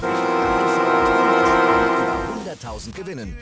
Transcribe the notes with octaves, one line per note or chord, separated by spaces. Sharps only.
F#2 F3 B3 C4 E4 A#4